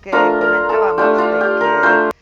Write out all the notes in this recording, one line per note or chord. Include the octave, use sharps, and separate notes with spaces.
A3 D4 F4 A#4
A#4
A4
A3 D4 F4 G4
F4
G4
A#4
A3 D4 F4 C5